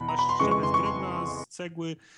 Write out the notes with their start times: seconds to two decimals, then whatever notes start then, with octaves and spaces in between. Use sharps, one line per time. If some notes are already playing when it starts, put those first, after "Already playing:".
Already playing: E2 B2 B5
0.09 A#5
0.19 B5
0.29 C6
0.40 F2 C#3 E3 G#3 C#6
0.51 C#6
0.63 C6
0.74 C#6
0.85 C6